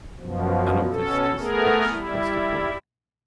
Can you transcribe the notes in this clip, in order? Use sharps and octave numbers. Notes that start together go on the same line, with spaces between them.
F#2 B2 F3
B2 C#4 A4
A3 B3 G#4 A#4
G3 E4